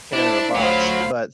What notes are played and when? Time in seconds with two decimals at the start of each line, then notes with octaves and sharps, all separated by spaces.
0.13 D4 E4 C5 E5 A5
0.55 D2 F4 F#4 C5 C#5 F5 B5